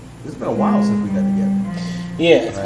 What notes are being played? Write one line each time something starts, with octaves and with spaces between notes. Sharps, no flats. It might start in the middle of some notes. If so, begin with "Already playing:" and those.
G#3
G3
F3